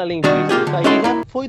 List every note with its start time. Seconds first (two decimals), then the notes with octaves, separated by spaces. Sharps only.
0.24 D#3 G3 D4 F#4
0.49 A#3 F4 G4 G#4
0.67 D3
0.84 C#4 D#4 E4 F#4 A4 C6
1.04 A#3 E4